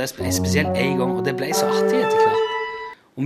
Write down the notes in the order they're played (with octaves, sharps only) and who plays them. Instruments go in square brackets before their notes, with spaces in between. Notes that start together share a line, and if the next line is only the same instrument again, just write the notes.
[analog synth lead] F#2
F#3
[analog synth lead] G3 [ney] A4
[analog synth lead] A5
B5